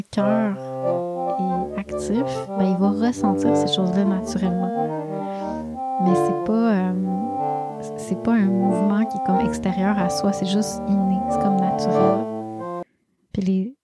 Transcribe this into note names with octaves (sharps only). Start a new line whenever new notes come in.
C3 D#5
C3
F3 D5
C4
D5
D2 C5
D#5
D2
D5
C3 A#4
A4
G3
A#4
G2 C4
D4
G2
C4
D3 D4
A3
F4
D#2 D#4
G4
A#3 G4
C4
D#3 C4
D#4
D4
G3
D4
D#2 D#4
C4
D3 F4
F3
G2
C4
D3 D4
A3
A#2
A#2
C4
A3 D4
C4
D#2 A#4
C4
D3 D5
G3
D#2
C4
D3 D5
A3
A2 D5
A2
F3 C5